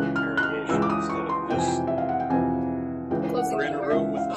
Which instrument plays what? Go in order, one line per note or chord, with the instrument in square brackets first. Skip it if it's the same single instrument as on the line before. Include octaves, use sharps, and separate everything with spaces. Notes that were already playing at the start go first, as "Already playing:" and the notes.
Already playing: [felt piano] C#2 C#3 E3 F#6
F6
F#6
F6
C#2 C#3 E3 E6
D6
D#6
C#6
C6
F2 C3 E3 G5
G#5
G5
E5
F5
F#5
G5
F2 C3 E3 G#5
C#2 C#3 E3 G5
F#5
E5
F5
C#2 C#3 E3 E5
F5